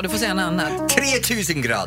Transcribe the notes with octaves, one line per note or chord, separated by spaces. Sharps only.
D#4
D#4
F#4
D#4
C#4